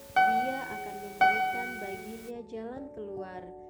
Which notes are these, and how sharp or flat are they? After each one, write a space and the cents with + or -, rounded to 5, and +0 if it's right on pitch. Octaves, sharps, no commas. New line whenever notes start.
F#5 +30
F#5 +25